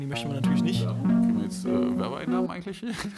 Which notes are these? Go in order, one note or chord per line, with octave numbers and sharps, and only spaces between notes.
A#2
F#3 A#3
A#2
F#3 A#3
F#3
B3 F#4 C#5
F#3
B3 F#4 C#5